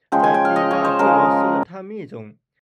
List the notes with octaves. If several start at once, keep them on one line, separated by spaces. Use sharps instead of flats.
C#3 F3 G#3 G5
G#5
G5
F5
D#5
C#5
C5
C#3 F3 G#3 A#4